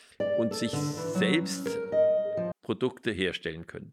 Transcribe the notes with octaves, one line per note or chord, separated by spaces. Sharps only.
D5
A4
D3
E3
F#3
C#4
A#4
D#5
F3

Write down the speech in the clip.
und sich selbst Produkte herstellen können.